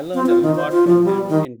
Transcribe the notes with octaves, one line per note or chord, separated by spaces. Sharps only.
C4
F4
D#3
C5
F4
F3
G3
D#3